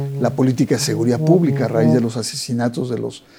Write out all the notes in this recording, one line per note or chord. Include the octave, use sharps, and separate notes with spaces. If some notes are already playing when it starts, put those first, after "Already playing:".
Already playing: C#3
C#3
D#3
D#3
C#3
C#3
D#3